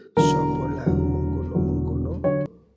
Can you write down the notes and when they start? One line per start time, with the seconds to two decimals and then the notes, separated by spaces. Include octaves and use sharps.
0.17 E1 E2 D3 F#3 A#4
0.86 E1 E2 D3 F#3
1.55 E1 E2 D3 F#3
2.24 D3 F#3 C#5